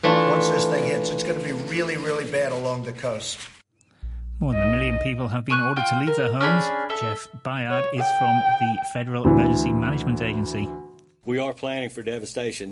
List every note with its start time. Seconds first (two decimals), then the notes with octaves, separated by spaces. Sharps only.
0.03 E3 A3 D4 F4
4.03 A#1
4.55 B1 D#5
5.50 G#5 C#6 F#6
5.76 F4 G5
6.07 A#4
6.40 C#4 D4 G#4 B5
6.90 A4 E5
7.70 C#5
7.99 G5
9.24 D2 E3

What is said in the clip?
once this thing hits, it's going to be really, really bad along the coast. More than a million people have been ordered to leave their homes. Jeff Byard is from the Federal Emergency Management Agency. We are planning for devastation.